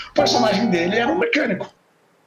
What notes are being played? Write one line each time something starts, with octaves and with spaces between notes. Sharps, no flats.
B2 G3 A#3 F5 G5
F#5 G#5
G#5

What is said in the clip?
O personagem dele era um mecânico.